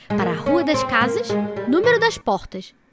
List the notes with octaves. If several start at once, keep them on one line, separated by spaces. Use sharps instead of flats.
G#3
A#3
C#4
C4
A#3
G#3
G3
E3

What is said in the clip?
para a Rua das Casas, número das portas,